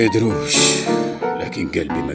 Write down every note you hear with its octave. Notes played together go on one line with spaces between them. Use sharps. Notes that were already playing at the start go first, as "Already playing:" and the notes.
A#5
D3
D2 D3 F3 F#3 A3 C#4
A#2 D3 A3 A#3 D#4 F4
B3 A4 A#4 F#5
E2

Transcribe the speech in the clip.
يدروش لكن قلبي ما